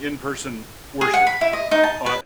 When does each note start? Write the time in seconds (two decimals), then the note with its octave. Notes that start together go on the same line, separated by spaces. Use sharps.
1.01 G#4
1.14 F#5
1.27 B5
1.41 E4
1.53 D#5
1.71 D#4
1.83 A5
2.06 B4